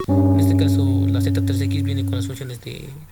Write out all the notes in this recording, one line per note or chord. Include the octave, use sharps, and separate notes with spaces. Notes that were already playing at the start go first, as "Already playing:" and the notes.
G2 C#4